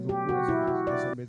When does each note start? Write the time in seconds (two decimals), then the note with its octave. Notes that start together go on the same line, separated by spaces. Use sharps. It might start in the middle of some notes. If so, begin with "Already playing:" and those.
Already playing: B2 F#3 A3
0.09 G4
0.29 F#4
0.48 E4
0.68 F#4
0.87 D5